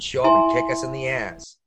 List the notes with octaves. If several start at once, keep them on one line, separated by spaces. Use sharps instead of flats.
E4 E5 G#5 A#5 C6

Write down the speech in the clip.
show up and kick us in the ass.